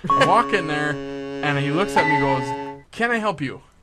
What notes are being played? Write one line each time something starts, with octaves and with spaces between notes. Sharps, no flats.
C#3 C#6
A5 B6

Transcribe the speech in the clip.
I walk in there, and he looks at me and goes, Can I help you?